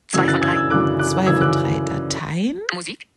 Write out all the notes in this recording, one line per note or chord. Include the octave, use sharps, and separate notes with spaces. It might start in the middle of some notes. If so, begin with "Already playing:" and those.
F#2 C#3 E3 E6 G#6
F#6 A6
E6 G#6
E6 G#6
F#2 C#3 E3 D6 F#6
D6 F#6
F#2 C#3 E3 E6 G#6
D6 F#6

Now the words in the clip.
2 von 3. zwei von drei Dateien Musik.